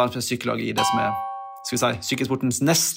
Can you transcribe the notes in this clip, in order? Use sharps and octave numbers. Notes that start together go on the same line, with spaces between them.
C#5 G5 B5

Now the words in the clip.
verdens i det som er skal vi si, sykkelsportens nest